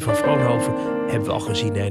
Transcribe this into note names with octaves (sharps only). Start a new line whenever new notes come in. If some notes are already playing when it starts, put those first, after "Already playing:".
Already playing: D#3
D4 D5
A#3 C4 C5
D4 D5
D#3
A#3
D#3
A#3